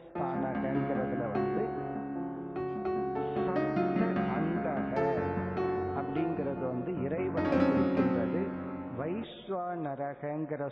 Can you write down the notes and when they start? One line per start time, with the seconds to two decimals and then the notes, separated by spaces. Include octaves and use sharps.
0.15 F3
0.35 C#2
0.55 C#2
0.75 C#3
0.95 C#2
1.15 C#3
1.35 C#2 F#4
1.55 C#2
1.76 C#3
1.95 C#2
2.15 F3
2.35 F3
2.56 C#3 F#4
2.75 C#2
2.85 F#4
2.96 C#2
3.15 C#3 A4
3.36 C#2 F#4
3.56 C#3 D#4
3.76 F#3 F4
3.96 F#3
4.16 C#2
4.36 C#2
4.56 C#2
4.77 C#2
4.96 F3 A4
5.17 F#1
5.37 F#2
5.56 F#1 F#4
5.77 F#1
5.96 F#1
6.16 F3 F4
6.37 F#2
6.57 F3
6.77 F3
6.97 F#2
7.17 F#1
7.37 F2 D#4
7.45 C#4
7.52 C4
7.57 F#3 C#4
7.77 F#3
7.97 F#3 C4